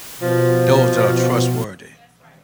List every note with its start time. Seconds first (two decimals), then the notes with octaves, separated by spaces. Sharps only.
0.21 B2 F3
0.89 B2